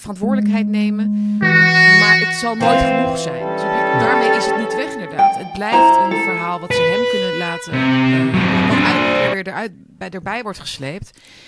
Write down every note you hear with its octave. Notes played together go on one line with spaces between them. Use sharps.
G#3
E3 F#4
E3 C4 F4
G3 C#4 A4
G5
E4 C5 A#5
A4
B4
C3
F#3 C4
D4 C5